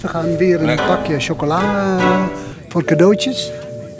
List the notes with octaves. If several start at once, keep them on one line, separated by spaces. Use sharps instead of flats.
G#3 B3 C4 B4 D5
G#4 B4
G3 D4 B4 C#5 E5 F#5